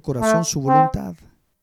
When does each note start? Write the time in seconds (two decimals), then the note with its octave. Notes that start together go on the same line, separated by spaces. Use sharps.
0.21 A3
0.67 C4